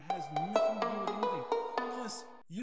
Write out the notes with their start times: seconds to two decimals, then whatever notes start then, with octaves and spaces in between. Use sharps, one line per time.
0.10 G5
0.36 G5
0.56 E5
0.82 A#3
1.07 G#4
1.23 B4
1.52 A#4
1.78 B3